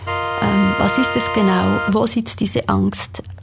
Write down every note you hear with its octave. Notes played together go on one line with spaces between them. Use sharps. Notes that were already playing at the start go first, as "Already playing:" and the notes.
F4 A#4 D#5 F5 C6 F6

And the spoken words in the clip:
ähm, was ist es genau, wo sitzt diese Angst,